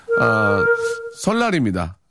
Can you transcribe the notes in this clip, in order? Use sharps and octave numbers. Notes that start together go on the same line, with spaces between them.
A#4